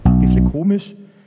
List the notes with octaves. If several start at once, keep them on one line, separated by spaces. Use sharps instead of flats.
B1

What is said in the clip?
bisschen komisch,